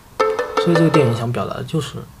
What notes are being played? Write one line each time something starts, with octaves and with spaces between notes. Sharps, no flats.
A4 C5
B4 D5
A4 C5
B4 D5
A4 C5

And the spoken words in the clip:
所以这个电影想表达的就是